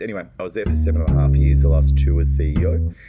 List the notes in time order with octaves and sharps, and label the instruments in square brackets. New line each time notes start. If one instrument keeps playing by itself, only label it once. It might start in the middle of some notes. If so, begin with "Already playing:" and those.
[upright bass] D#2
C#2
E2